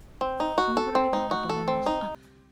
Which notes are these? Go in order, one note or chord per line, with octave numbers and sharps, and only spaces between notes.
C4
D#4
F#4
A4
C4
D#4
F#4
A4
C4
D#4